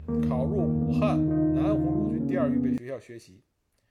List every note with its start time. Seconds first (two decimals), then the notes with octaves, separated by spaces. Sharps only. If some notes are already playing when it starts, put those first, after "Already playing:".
Already playing: D#2
0.08 D#3 A#3
0.25 F2
0.41 F2
0.58 D#3 A#3
0.74 F2
0.82 B3
0.91 D#3
1.06 D#2 D#4
1.23 C#3
1.28 F4
1.31 D#4
1.40 D#2
1.56 C#3 D#4
1.72 C#3
1.80 F4
1.89 C#3
1.95 G#3
2.05 C#3 A#3
2.20 C#3 C#4
2.30 B3
2.38 F2
2.54 B3